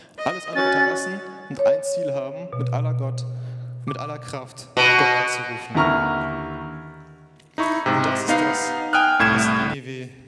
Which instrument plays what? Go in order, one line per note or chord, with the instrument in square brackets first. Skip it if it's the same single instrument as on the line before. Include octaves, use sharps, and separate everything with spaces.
[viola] D#5
[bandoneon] C#4 [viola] F#4 [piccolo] A6
[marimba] C#5
B2
D6
[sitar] B2
[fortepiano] D#2 D3 E4 A#5 C#6 F6
[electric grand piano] D#4 E4 C#6
G#2 C3
B3 D#4 F5 C7
G5 G#5 D#6 F6 F#6
C2 A2 G#6 E7